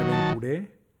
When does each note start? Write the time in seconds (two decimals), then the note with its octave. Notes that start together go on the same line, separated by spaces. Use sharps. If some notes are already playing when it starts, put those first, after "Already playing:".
Already playing: D#3 F#3
0.12 A5